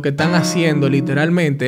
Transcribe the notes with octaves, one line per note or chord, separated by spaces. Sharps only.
F3 F#3 D#4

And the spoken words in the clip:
que están haciendo literalmente